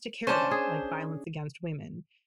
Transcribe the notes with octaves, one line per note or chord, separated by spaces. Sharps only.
C#4 D4 C5 A5
G#4